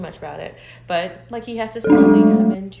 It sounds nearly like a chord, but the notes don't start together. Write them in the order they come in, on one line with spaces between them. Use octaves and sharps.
A4 F#3 D4 A3 G#3